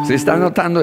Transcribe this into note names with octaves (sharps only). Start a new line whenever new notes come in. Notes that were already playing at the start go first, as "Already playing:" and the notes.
Already playing: D3 A5
G#3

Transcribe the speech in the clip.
¿Se está notando